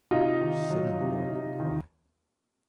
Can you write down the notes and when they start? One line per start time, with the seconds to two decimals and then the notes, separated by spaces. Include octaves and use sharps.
0.11 C3 D#4 F4
0.41 D#3
0.70 F#3
1.00 C3
1.30 C3
1.60 D#3